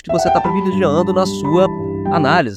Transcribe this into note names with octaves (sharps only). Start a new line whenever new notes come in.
E5
F#5
G5
A5
G3 B5
G2
G2 A5
G3
B5
E3 A5
G2
G3 G5